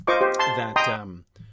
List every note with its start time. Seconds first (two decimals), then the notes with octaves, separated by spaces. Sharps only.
0.07 F4 C5 D#5 C#6 D6
0.21 G4 C5
0.39 A5 C6
0.76 D#5 G5 A#5 C6 D#6